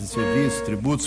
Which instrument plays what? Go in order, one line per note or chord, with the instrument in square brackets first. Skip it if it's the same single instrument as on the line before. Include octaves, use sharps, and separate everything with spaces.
[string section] A#3 [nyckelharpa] C#5